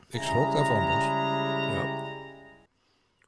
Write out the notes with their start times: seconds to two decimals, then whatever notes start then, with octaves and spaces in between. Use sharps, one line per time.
0.15 C#3 G3 G#3 E4 G#4 A#5